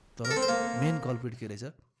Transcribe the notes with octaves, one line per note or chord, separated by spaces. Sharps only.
A#4
A4
C4
C5
A#3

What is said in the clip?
तर मेन कल्पिट के रहेछ?